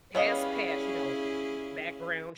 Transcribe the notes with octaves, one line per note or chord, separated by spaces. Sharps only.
G3 B3 C#4 E4 G#4 C#5 D#5 F5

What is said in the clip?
has passed you know background